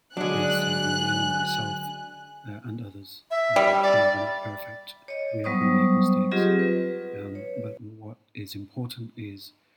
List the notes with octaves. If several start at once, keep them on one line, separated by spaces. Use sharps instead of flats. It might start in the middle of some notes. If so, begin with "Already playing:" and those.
D3 F#3 G#3 D4 G#5 F#6
E5
G3
D5
C#5 D#5
F#3 G3 B3 C5 C#6 D#6
F#3 C4 F4 G4 G#4 D#5
B4
C#5